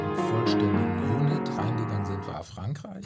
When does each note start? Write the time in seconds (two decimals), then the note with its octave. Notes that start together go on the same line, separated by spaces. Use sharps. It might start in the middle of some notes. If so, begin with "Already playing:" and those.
Already playing: G#2 D#3 F4 G#4
0.18 F#3 F4
0.46 G#2 D#4
0.74 D#2 A#3
1.02 C#3
1.30 F#3
1.59 D#2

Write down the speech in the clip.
vollständigen Unit reingegangen sind, war Frankreich.